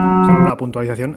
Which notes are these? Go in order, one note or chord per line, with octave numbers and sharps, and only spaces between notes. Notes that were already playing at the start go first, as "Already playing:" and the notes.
Already playing: F#3 C#4
F3